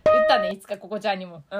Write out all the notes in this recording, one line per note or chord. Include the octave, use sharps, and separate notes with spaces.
D#5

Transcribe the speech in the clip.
言ったねいつかここちゃんにも、うん。